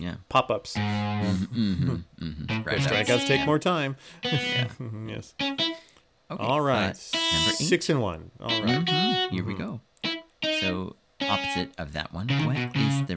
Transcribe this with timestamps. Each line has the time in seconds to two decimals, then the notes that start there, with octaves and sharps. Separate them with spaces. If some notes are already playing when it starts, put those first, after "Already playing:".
0.76 G#2
2.50 A2
2.79 C#3
2.94 B3
3.08 C#4
4.25 B3
5.41 C#4
5.60 E4
7.14 E4
8.50 E4
8.69 F#4
8.88 F#4
10.05 E4
10.44 D#4
11.21 C#4
12.30 C#3
12.37 D#3
12.56 B2
12.76 C#3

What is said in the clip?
Yeah. pop-ups. groundouts, Strikeouts take yeah. more time. Yeah. yes. Okay, All right. uh, number eight. Six and one. All right. Here Mm-hmm. we go. So, opposite of that one, what is the